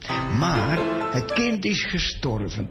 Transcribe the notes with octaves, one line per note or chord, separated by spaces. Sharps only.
A1 C3 D#6 B6
F1 A3 F4 B5
E3 A3 E4 F4 A4 C5
A3 A5 E6
D5 G#6 D7